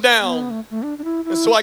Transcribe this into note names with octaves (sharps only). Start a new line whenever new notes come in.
B3
A3
A3
D4
D4
E4
E4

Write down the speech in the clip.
down. And so I